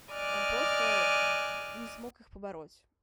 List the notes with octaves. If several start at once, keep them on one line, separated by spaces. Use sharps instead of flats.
D5 D#5 G#5 D6 F6 F#6